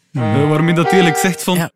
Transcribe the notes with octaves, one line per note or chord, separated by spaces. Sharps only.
D#3
G4 A#4 F#5 G5